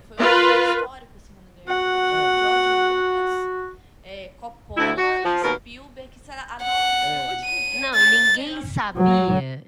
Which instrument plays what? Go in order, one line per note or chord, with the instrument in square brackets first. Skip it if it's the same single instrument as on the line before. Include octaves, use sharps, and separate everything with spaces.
[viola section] F4 A#4 B4
[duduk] F#4 [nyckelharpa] F#5
[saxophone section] D2 E4
F#4
F3
D#2 B2 A#4
[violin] F#5
D#7
A6
[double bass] F#3